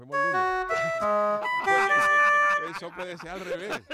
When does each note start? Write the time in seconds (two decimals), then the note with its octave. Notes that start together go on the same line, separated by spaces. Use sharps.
0.13 C#5
0.33 F#4
0.70 E5
1.01 G#3
1.44 B5
1.66 G4
1.90 D5